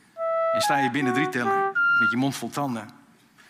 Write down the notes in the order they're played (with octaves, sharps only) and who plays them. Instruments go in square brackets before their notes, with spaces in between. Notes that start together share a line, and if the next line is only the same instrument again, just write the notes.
[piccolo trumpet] E5
G#5
F#4
G4
F6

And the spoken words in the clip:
En sta je binnen drie tellen met je mond vol tanden.